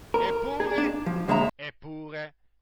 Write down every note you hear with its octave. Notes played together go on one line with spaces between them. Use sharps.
A#4
G#4
D4
F3
D#2 D3 G#3 C#5 E5 A#5